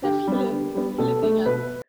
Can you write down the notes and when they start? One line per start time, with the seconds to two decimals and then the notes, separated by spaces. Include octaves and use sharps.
0.04 D3 G4
0.27 G3 B3
0.51 D3
0.75 G3 B3
0.98 B2 A4
1.22 A3
1.46 B2 B4